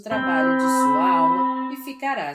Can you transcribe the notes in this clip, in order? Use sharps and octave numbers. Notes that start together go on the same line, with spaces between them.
C4 B5